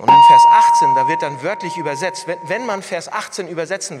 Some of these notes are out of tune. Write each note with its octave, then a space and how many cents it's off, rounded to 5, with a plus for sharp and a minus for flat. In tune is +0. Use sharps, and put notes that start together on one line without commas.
A#5 +10